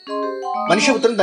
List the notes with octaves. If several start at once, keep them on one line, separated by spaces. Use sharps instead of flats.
C#4 G#4 D#5 C6
G4 C5
F#5 G5 C6
A3 D#5 D#6
A3 C#4 D4 E5
C#4 D5 A5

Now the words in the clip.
മനുഷ്യപുത്രൻ